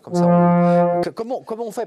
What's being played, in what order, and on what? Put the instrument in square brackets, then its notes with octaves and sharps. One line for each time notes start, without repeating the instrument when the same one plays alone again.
[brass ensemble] F3